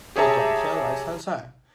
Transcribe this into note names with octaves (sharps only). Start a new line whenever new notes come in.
G4 G#4 C#5 E5 A5 A#5